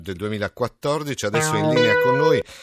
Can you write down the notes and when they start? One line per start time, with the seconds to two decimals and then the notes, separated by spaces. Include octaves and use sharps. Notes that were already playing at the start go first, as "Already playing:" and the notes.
1.34 D#3
1.75 B4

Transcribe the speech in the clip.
del 2014. Adesso è in linea con noi